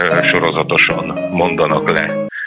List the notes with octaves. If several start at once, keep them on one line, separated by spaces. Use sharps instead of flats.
F#2 C#3 E3 D#5
F#2 C#3 E3 C#5
D#5
G#4
G#2 D#3 A#4
C#5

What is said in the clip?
sorozatosan mondanak le